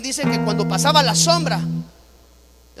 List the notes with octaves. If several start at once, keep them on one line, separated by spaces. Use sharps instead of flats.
E2 A#3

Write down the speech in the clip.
dice que cuando pasaba la sombra de